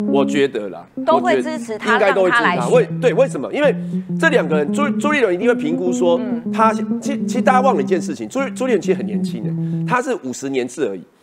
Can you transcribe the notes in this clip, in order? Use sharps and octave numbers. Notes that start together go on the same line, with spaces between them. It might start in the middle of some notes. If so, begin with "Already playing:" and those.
Already playing: G#3
C#4
C4
B3
A#3
F#3
E3
E3
E3
F3
F#3
F3
F#3
G#3
A3
B3
C4
B3
A#3
G#3
A3
A#3
A3
G3
G#3
G3
G3
G#3
F#3
G3
F#3
F3
E3
E3
E3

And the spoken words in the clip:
我觉得啦，都会支持他，应该都会支持他。为对为什么？因为这两个人，朱朱立伦一定会评估说，嗯他其其实大家忘了一件事情，朱朱立伦其实很年轻的，他是五十年次而已，